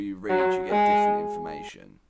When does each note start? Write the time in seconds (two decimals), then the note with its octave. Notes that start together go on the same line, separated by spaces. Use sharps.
0.30 F#3
0.71 G#3